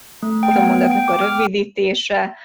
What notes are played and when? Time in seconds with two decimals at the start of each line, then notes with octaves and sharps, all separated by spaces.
0.23 A3
0.43 G5
0.55 B3
0.91 G5
1.08 D6
1.21 F6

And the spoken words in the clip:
tisztító mondatnak a rövidítése.